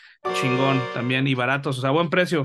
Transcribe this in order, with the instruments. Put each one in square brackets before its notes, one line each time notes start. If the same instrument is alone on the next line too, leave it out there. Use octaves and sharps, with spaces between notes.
[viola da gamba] F#3 A#4 C5 [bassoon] F#4 [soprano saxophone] D5 [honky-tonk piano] D6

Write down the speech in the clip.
Chingón también y baratos, o sea, buen precio.